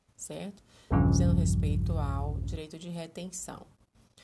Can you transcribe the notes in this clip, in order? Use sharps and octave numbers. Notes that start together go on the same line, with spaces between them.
A#1 E2 G2 C#3 F3